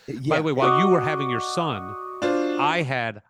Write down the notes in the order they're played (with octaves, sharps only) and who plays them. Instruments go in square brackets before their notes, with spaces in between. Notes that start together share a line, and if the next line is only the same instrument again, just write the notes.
[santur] F#4 D5 D#5
[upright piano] D4 F4 C5